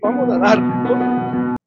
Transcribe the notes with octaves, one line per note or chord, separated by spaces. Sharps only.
B3
B2
B3
B2
B2
B3
B3
B2
B2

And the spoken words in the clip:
vamos a darle, ¿no?